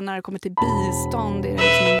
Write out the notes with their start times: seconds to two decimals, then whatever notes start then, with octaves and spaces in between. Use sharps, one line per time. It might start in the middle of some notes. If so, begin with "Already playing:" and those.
0.57 E1 A5 B5
1.58 B4 E5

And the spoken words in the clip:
när det kommer till bistånd är det liksom en